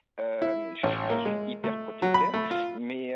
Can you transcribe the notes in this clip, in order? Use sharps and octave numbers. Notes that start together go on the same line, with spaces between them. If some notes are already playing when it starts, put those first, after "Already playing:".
E4
A1
A#3
G#3
A3
F#3
B5
A3
F4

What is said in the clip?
euh, je, suis, hyper protecteur, mais...